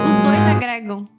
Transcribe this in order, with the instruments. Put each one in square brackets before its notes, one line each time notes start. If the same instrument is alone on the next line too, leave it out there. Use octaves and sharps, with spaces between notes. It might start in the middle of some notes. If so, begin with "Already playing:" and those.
Already playing: [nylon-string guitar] A#2 F#3 A#3 [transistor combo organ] G#3
[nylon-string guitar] G#2 F3 B3 F#4